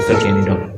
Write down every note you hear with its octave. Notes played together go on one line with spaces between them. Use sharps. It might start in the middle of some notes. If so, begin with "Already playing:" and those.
Already playing: A#4
A4